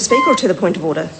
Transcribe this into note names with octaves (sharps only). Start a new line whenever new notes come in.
C6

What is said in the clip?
Speaker, or to the point of order.